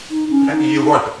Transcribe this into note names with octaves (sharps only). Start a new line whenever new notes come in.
D#4
C#4
D#4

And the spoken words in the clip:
Begrijp je? Je wordt